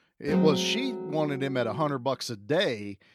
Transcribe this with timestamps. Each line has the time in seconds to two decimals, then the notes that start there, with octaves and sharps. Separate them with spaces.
0.27 F#3 G#3 A3 C4